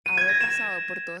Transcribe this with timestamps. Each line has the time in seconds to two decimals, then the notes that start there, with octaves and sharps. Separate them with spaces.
0.06 D#7
0.17 G#6
0.29 A#6
0.40 E7